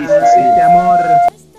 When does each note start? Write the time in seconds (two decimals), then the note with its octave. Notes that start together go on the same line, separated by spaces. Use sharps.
0.09 D5
0.21 F5